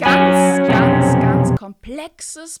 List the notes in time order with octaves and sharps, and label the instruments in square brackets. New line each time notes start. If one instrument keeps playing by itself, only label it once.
[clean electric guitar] F#3 F#4 G#5 [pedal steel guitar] C#4
[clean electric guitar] B1 F2 C3